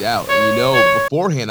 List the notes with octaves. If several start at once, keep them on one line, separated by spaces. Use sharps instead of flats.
C#5
C#5